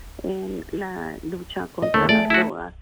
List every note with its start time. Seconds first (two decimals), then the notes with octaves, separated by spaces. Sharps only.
1.82 D#5
1.94 D#2 D3 A3
2.09 A3 G#4 D5
2.30 E4 F#4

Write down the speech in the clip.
en la lucha contra las drogas.